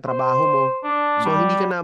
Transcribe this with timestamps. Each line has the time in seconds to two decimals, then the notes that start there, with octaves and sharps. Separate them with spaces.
0.07 C5
0.83 D4
1.25 G3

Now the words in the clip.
trabaho mo. So Mm. hindi ka na